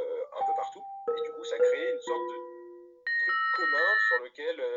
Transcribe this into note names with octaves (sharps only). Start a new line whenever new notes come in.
G5
A#4
B4
F4
A#6
E6
A#6
A6